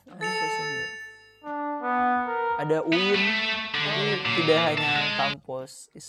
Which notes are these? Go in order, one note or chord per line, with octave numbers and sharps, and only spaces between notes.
A4 A6 C#7 F7
D4
B3
A#4
B3
A3
D3
A#2
B2 A5
G#3